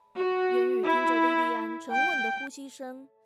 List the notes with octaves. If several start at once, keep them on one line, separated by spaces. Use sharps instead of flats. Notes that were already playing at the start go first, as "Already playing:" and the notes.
F#4
E4
G5